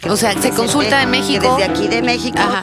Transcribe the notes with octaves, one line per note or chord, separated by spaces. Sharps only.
A1
G2 D3 G3
A1
G2 D3 G3
E2
D3 F3 B3 E4
E2
D3 F3 B3 E4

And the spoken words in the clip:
Que O sea, se consulta de que México. desde aquí de México Ajá.